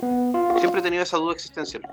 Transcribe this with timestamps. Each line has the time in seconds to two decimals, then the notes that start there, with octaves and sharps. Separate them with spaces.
0.03 B3
0.34 F4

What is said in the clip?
Siempre he tenido esa duda existencial.